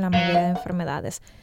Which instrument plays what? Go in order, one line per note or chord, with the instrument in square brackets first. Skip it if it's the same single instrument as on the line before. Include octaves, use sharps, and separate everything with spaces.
[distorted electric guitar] F#3 [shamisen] F5
[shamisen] F5
F#5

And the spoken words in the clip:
la mayoría de enfermedades.